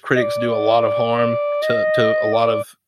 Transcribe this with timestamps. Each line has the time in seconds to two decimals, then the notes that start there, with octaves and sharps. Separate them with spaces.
0.16 D#5
0.22 D5
1.63 D#5
2.33 D5